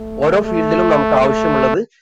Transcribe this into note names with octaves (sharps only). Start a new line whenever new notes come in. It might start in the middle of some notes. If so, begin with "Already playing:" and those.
Already playing: A3
A3
A3